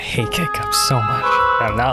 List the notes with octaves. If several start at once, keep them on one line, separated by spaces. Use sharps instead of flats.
G#4
E6
B4 C5 C#6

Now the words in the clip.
hate K cups so much. And I'm not